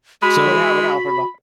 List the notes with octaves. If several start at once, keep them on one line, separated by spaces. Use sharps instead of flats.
G#3 F#4 B5